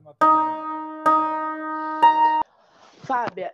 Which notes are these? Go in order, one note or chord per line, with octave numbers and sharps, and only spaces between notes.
D#4
D#4
A#5